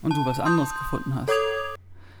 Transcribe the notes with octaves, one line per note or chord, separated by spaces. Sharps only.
A5
C6 D#6 G6
A4 C#5 D6 D#6 G#6 F7